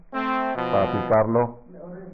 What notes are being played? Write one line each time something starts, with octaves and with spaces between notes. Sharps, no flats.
A3 C4
B2 F3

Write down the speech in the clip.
Para picarlo